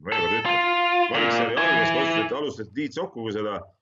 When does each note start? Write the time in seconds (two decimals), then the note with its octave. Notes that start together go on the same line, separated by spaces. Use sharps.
0.12 A4
0.45 F4
1.15 A#2
1.57 E4 G#5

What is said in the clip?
ma veel kord ütlen. valiksari algas, otsustati, alustati Tiit Sokuga seda